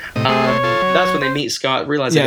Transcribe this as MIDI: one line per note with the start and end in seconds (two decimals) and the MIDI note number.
0.16 0.25 45
0.16 0.25 48
0.16 0.25 75
0.29 0.58 57
0.29 0.43 68
0.29 0.58 72
0.46 1.17 73
0.63 0.82 65
0.63 0.82 69
0.82 1.17 54
1.22 1.33 72